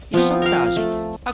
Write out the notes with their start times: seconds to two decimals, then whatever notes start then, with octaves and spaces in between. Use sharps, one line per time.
0.14 F3 B3 C4
0.42 A#4 F5
0.76 A3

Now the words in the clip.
e chantagens. A